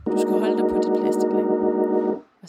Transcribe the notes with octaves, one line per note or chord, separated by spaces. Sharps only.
G#3 A#3 D4 D#4 F#4 A#4